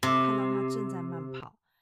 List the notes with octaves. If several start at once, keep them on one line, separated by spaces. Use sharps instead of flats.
C3